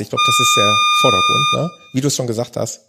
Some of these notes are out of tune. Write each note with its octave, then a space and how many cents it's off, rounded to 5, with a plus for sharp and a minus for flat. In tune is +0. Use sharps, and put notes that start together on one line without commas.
D#6 -45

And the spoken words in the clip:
Ich glaube, das ist der Vordergrund, ne? Wie du es schon gesagt hast.